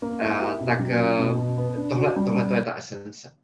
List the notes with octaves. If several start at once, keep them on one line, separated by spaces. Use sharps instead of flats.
A#3
E4
G4
B2
F#3
C#4
B2
B2
B3
D4
F#4
G3
G3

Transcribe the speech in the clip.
tak tohle, tohle to je ta esence.